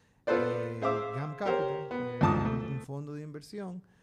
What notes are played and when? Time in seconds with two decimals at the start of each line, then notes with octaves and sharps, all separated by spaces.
0.27 B3 F4 A4 B4 C5 D5
0.82 G#4 C5 E5 F5 D6 E6
1.45 G4 A#4 C5 C#5
1.91 B3
2.21 D2 G#2 F3 A5 D6 D#6
2.45 A3